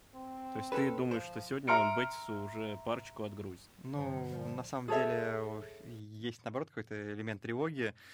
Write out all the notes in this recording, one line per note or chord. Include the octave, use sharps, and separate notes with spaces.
C4
C#4 A4 B4
F3 C5
E5 A#5 C6 F6 C#7 D7
G2 D3 F3 F#3
F3 G3
G#4 A4 C#5 E5